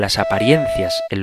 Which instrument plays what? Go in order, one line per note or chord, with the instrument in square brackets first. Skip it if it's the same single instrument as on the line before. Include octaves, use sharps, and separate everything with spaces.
[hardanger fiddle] E5